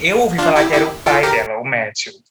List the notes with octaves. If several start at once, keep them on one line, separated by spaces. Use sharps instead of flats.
D4 F4
E4 G4
E4 G4
F4 A4
G4 A#4